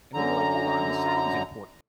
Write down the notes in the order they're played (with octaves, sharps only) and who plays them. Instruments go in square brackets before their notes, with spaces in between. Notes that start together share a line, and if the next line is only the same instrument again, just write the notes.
[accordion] F#2 D3 A#5